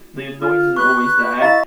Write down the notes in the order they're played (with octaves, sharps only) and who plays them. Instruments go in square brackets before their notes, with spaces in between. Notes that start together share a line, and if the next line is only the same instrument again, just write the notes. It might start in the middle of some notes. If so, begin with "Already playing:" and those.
[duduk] F4
[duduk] B4 [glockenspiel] C#6 [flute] F#6
[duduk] E4 [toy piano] D#5 F5 A#5 [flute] A6